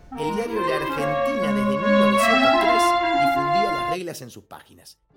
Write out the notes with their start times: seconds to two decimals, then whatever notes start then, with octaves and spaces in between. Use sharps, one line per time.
0.11 C4
0.16 A#3 A#4
0.27 G#3
0.37 A#3
0.47 E4
0.57 F4 C5
0.67 G4
0.78 E4
0.89 C#4
0.98 A#3 C#5
1.40 G#3
1.81 G#3 C#5
2.22 A#3 E5
2.33 C4
2.43 C#4
2.53 F4
2.61 E4 F5
2.70 F4
3.00 F4
3.04 E4 F5
3.14 C#4
3.25 C#4
3.36 F4
3.46 F5